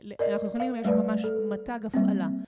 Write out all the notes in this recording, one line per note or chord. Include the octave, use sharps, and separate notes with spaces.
A#4 D5 D#5
F5
G3 A3 B4 D5
A4
G3 A#3 C4